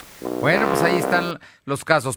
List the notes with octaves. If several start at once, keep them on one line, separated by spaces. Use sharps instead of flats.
B1
C#2
C2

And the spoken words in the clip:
Bueno, pues ahí están los casos.